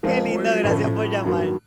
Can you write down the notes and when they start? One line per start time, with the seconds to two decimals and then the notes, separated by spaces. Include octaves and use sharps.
0.03 F3 G#3 C4 F4 A#4
0.64 A2 F3 A3 C#4
1.24 G2 D#3 F#3 A#3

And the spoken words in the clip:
Qué lindo, Muy gracias bien. por llamar.